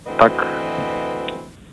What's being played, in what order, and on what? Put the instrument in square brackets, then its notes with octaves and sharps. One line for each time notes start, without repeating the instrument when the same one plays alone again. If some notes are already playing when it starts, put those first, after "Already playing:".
[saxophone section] D2 E3 C4 F#4 B4 D#5